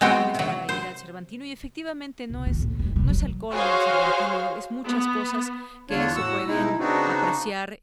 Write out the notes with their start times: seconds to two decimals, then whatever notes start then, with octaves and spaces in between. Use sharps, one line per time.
0.01 G#3 B3 C4 F#4 G5
0.35 C3 F#3
0.69 C5
2.30 C2
2.47 D#3
2.60 B1 A2
2.79 F#2 G3
2.96 C3 G3
3.09 F#3
3.51 F#4 G#4 C5 C#5 F5
4.86 B3
5.90 E2 D3 D4 F4 C#5
6.16 A2 F#3 F#4 F#5 E6
6.47 B2 G#3 D#4 E4
6.79 C#3 B3 C4 D4 D#4 F#4